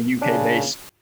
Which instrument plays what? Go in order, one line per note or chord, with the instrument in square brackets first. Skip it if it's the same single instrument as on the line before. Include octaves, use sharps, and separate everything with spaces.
[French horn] C#3 [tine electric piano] C#4 D4